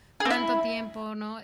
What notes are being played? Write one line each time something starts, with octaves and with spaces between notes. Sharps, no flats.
G#4
C4
E4